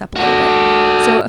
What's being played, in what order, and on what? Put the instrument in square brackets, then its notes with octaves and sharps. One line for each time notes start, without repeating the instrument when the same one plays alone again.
[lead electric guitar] F#4 A4